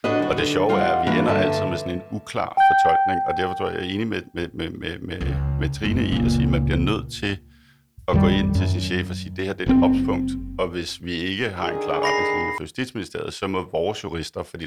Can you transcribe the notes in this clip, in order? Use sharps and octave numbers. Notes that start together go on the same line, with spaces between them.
A2 D4 F#4 B4 D#5
D#3 F#4
D3
G3 F4 D#5 F#5
E3 A#3 D4 F#4
G2 D3 A#4 E5 A5
G5 G6
C#2
F#1 G#3
C#2 A#2
A1 F2 D#3 G3
F#2
F#1 C#3 C4
D3 D#3 G#4
B5 A#6 C7